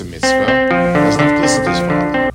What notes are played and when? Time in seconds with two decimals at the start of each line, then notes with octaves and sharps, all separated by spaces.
0.23 C4
0.48 C4
0.71 F3
0.95 D3
1.19 D3
1.43 C4
1.67 F3
1.90 D3
2.14 C4